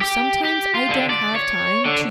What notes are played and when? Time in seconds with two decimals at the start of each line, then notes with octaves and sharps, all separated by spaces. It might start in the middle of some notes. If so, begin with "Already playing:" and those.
0.01 G4
0.44 G4
0.74 F4
0.90 D3
1.10 D5
1.35 C#5
1.86 D3